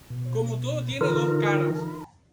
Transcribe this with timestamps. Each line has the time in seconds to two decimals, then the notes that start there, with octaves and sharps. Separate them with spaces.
0.10 B2
1.01 D3 E3 D#4 F4 A#4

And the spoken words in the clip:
como todo tiene dos caras